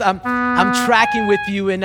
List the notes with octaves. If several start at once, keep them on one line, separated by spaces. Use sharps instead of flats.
B3
G#5